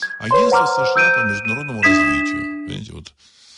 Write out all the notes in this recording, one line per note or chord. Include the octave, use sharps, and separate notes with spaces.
G#6
B4 C#5 C6
C5 F#5 A#5 D6 F6
E6 G6 D7 D#7
D#7
D4 E5 D#6 G#6 B6 E7